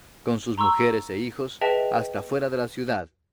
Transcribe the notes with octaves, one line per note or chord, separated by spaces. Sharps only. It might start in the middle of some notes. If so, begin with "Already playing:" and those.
A#5 C6 C#6 E6
G#4 B4 D#5 E5 G5 A5